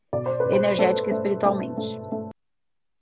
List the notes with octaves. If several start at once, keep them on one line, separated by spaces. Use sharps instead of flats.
B2 D5
C5
B4
B2
C5
A3 A4
A3
A3
A3
A3